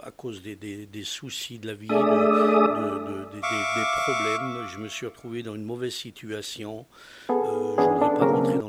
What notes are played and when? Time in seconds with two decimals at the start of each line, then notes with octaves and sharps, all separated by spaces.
1.89 A3 D4 G#4 D5 E5 D#6
3.43 E5 F5 C#6 D6
7.29 B3 G#4 A4
7.78 E3 B3 C#4 D4 G#4
8.02 D4 A4
8.21 C#3 F#3 A#3 C4 C#4 A#4